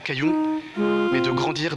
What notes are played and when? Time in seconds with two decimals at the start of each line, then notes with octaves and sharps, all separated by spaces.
0.22 D#4
0.76 G#3 F4
1.10 C4